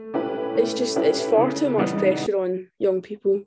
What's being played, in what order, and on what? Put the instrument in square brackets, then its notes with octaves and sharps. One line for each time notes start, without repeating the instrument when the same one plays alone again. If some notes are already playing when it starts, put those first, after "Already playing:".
Already playing: [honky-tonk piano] A3
C#4 E4 G4 B4
A3
C#4 E4 G4 B4
C#3
E3 G3 B3 D#4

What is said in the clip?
it's just it's far too much pressure on young people.